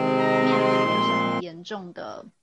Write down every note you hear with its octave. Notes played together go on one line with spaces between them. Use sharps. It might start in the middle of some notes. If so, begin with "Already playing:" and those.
Already playing: C3 D#3 G#3 C4
A#5
C6
A#2 F3 G#3 C4